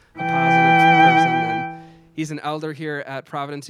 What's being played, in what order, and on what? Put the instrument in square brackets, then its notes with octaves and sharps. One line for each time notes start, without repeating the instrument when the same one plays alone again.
[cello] E3 G5